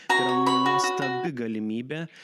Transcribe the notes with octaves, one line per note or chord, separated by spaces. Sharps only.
F#4 A#5
C#5
C#5 B5
F#4
F#4
F#4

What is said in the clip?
Tai yra nuostabi galimybė